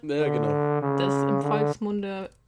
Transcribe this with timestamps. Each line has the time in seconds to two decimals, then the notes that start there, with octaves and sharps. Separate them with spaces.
0.19 D3
0.82 C#3
1.43 D3